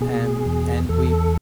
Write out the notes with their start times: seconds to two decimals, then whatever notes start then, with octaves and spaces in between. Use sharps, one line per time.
0.01 B2 G#4
0.45 E2
0.89 E2 A4